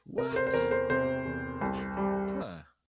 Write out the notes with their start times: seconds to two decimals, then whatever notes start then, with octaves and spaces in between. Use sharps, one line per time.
0.18 C3 A#4
0.36 C5
0.47 C5
0.54 E2 A#4
0.71 C5
0.90 C3 C5
1.26 E2
1.61 C2
1.97 G3